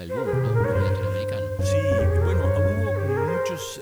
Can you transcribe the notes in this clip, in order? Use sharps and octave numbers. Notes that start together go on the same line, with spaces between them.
C5
A#4
G#4
C3 G4
A#2 G#4
A#4
G#2 C#5
G2 C5
A#4
C5
G2 C#5
G2
F2 G4
G#4
A#4
C5
G2 C#5
G2
G4
G#4
A#4
C5